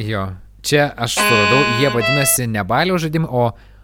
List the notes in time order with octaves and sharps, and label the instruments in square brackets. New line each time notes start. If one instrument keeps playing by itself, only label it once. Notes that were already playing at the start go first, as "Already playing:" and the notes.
[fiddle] G#3 F#6
E5